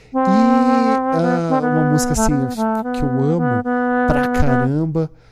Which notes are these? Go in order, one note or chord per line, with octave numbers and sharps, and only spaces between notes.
C4
B3
C4
B3
A3
B3
A3
B3
B3
B3
B3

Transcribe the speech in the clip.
e uh, uma música assim que eu amo pra caramba.